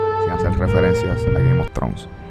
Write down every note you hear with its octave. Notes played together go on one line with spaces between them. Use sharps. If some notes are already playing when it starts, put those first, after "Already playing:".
Already playing: G2 A4
F#2
G2
G#2
A2 A#4
A#2 A#4
B2
C3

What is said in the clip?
sin hacer referencias a Game of Thrones.